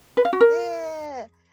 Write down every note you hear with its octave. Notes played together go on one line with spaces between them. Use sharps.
B4
F5
F#4
A#4